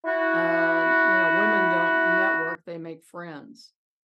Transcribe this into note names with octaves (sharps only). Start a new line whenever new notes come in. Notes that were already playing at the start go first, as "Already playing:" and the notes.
E4 F#4